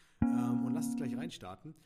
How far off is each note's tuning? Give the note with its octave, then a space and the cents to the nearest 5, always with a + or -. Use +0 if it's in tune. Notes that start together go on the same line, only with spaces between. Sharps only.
A#3 +35 C#4 -20